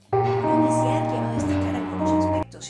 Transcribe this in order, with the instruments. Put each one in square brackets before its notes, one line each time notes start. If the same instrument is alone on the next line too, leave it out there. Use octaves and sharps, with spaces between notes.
[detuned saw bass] A#2 [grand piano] G4
[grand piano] D#4
[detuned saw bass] F#2 [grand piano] D4
[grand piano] D#4